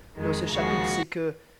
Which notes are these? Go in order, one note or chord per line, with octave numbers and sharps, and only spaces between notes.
F2 D#3 G#3
D#2 C#3 F3 G#3 F#4